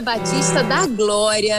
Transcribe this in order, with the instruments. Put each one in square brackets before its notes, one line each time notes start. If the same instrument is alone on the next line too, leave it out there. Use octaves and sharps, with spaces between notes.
[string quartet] E3 F#3 G3